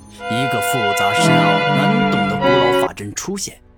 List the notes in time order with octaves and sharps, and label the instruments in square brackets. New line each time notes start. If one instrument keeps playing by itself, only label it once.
[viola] B4 F5
[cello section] E3 G#3 D4
D3 G3
[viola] C#4 B5 [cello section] F#4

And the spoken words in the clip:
一个复杂深奥难懂的古老法阵出现。